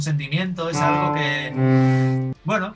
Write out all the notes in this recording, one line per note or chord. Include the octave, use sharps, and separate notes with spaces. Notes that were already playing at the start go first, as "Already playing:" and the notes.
D3
C3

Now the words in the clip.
sentimiento, es algo que, bueno,